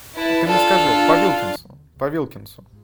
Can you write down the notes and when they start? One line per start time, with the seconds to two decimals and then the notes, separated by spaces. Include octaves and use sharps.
0.16 E4 B4 A5
0.48 D4 F4 A4 F5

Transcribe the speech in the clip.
А ты мне скажи, по Вилкинсу, по Вилкинсу,